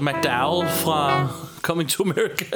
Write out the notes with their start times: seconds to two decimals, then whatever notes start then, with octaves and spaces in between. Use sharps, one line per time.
0.11 F#2 E3 E4
0.59 E4
1.06 F#4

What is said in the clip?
McDowell fra Coming to America.